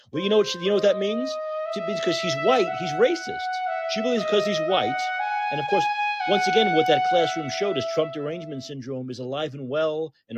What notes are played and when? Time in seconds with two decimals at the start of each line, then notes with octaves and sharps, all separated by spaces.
0.15 C5
0.66 D#5
1.66 E5
2.67 F#5
3.68 E5
4.18 D#5
4.69 F#5
5.20 G#5
5.69 G#5
6.20 F#5
7.20 E5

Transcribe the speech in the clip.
Well, you know what, you know what that means? Because he's white, he's racist. She believes because he's white. And of course, once again, what that classroom showed us Trump derangement syndrome is alive and well in